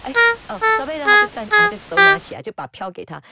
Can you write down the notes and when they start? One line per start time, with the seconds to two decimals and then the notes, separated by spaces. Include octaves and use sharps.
0.16 A#4
0.62 A4
1.07 G#4
1.52 G#4
1.97 G4